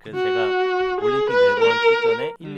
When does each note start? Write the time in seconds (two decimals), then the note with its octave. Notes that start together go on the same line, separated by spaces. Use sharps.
0.15 F#4
1.01 G#4
1.30 B4
1.60 A#4